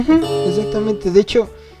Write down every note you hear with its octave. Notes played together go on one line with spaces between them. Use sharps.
C#3 D4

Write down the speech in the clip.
exactamente. De hecho,